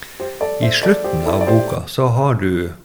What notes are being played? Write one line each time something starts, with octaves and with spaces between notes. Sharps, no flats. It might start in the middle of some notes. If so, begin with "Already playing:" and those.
G4 C5
A4 D5
C5 E5
A4 D5
G4 C5
E4 A4
D5
G4 C5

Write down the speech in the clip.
I slutten av boka så har du